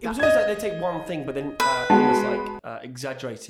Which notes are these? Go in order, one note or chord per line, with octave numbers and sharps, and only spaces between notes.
D#5 G#6
B4
G#3 B3 F#4 A5